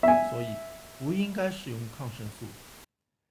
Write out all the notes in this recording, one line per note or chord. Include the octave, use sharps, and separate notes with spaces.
E5 G#5